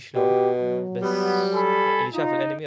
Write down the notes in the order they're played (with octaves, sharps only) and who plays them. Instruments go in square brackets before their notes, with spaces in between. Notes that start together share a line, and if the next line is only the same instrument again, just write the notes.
[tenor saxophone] B2 [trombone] G4
[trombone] F#3
[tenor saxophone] G3 [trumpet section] B3
[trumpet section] A4 G#5 B5
[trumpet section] D#4 [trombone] F4